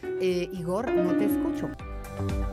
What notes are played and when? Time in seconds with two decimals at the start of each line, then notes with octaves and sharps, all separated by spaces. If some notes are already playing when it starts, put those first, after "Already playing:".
0.03 F#4
0.87 F4
0.97 D#4
1.08 D4
1.19 C#4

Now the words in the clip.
Eh, Igor, no te escucho.